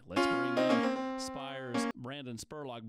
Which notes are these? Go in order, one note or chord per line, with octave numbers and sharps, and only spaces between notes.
C#4 F4
C4 D#4
A#3 C#4
C4
C4
A#3 C#4